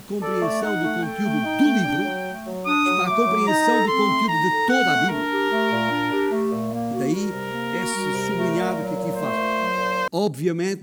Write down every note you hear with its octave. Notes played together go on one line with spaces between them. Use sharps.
A4 D5
A3
D#4 F#5
A3
A4 G5
A3
D#4
A3
D4
F#3
A3
F#3
D4 D#6
F#3
A3 D6
F#3
D#4 A#5
A4
C4 C6
A3
D#4 A#5
A4
C4 F#5
A3
D4 A#4
G4
A3
A#2
D4
G4
A3
A#2
A#3
F#4
G3 A#4
C3
A#3
F#4
G3
C3
A3
A#2
F#3
A#2
A3 C5
A#2
F#3
A#2